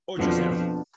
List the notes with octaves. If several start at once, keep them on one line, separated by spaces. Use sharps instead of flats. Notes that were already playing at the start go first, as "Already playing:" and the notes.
F2 B2 F3 B3 D4